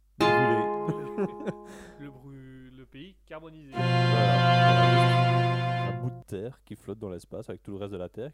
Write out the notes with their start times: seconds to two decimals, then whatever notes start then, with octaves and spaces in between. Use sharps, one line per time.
0.21 G#3 F4 A5
3.75 B2 F3 F4